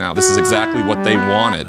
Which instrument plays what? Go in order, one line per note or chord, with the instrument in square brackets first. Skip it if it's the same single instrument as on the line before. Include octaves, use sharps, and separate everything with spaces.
[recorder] F#4
E4
D4
G3
B3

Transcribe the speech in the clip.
out. This is exactly what they wanted.